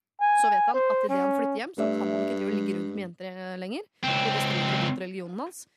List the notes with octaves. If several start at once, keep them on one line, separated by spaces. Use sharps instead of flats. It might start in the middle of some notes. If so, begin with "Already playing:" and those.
G#5
C5
C#4
G2 A3 D5 E5
G#3
C#2 C4